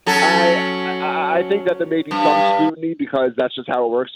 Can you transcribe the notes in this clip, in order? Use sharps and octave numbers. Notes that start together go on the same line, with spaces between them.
F#3 C#4 A4
G2